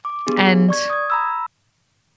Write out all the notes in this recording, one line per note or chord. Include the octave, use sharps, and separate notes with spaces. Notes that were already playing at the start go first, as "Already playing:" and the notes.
D6
B3 D4 G4 G#4
D5 C#6 G#6
D#6 G#6
A#5 B5 E6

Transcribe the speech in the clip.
And